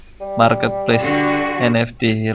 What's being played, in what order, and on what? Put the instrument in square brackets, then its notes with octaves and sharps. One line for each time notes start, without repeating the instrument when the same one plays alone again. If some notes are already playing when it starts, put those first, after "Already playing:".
[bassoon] G3
[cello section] D3 F#4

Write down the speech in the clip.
marketplace NFT